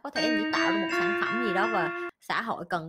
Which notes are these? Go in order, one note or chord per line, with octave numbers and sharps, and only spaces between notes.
D#4 G6 A#6 C#7 F7
E4 G6 A#6 C#7 F7
F4 C#6 F6 A6 C7 E7
F4 C#6 F6 A6 C7 E7
C#6 F6 A6 C7 E7